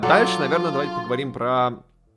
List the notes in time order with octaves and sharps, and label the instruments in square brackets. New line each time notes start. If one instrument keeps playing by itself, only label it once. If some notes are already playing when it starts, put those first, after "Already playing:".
[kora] F#3 D4 A4 [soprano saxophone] F4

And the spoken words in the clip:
дальше, наверное, давайте поговорим про